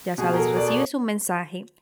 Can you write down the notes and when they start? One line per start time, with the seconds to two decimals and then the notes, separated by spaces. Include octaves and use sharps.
0.18 B2 G#4
0.33 A#4
0.38 A4
0.57 D5
0.68 D5